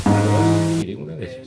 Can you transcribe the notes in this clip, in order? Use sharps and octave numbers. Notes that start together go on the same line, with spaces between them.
G#2
E3